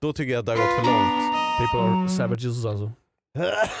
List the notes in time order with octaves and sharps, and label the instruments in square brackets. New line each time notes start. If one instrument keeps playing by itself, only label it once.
[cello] F4 B4
[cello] B3 D4 [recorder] A#5
[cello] D#5
F#3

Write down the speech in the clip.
då tycker jag att det har gått för långt. People are savages alltså.